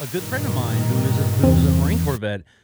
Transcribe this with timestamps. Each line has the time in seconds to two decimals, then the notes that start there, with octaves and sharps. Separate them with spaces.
0.12 G2 A#2 D#3
1.43 E2 C4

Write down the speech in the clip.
a good friend of mine who is a, who is a Marine Corps vet.